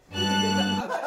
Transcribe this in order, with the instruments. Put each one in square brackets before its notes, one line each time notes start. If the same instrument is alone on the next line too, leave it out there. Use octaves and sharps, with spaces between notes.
[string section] G2 A5 F#6